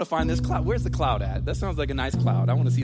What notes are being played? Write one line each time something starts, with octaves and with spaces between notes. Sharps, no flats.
D1 B1 B3
B2 F3 A3